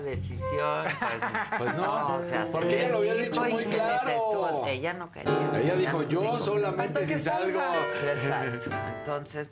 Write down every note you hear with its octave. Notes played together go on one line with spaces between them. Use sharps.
F#1 B1 F#2
C5
D#4
F3
E3
F3
D#3
G#3
D3 D#3 C4 F4 F#4 G#4
F#4 A#4 B4 D5
C3 A3 E4 G4 E5